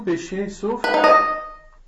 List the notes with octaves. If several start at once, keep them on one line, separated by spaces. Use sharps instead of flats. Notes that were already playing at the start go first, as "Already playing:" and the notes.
B4
D#4
D#5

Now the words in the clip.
péché sauf,